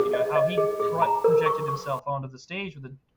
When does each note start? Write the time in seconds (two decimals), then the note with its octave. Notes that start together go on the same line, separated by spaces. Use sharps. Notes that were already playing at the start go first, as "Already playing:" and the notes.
Already playing: G#4
0.13 D#5
0.35 D#5
0.58 G#4
0.80 G#4
1.02 A#5
1.24 A#4
1.46 C#6
1.68 C#6